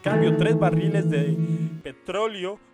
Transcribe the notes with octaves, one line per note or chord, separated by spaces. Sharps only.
D#3 E3 A3